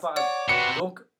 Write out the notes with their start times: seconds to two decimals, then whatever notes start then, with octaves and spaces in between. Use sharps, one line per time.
0.16 C#5 D5 F#5 D6
0.49 C3 F#4 B4 C#7